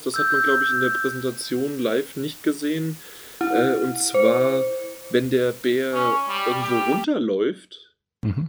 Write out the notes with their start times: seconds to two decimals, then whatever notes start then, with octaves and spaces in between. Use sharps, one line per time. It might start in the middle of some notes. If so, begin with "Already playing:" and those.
0.14 E6 G6
3.41 E4
4.14 C5
5.94 C#4
6.28 G3
6.62 G4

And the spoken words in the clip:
Das hat man, glaube ich, in der Präsentation live nicht gesehen. Äh, und zwar, wenn der Bär irgendwo runterläuft, mhm.